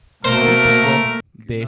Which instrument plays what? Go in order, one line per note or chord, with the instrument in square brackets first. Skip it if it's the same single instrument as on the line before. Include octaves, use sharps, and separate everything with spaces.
[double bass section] B2 A#3 [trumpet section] A3 A#4 [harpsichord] C5